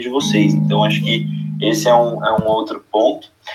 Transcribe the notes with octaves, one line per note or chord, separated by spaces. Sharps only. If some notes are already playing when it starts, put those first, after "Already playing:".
D#3 G#3 A#3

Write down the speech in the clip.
de vocês. Então, acho que esse é um, é um outro ponto.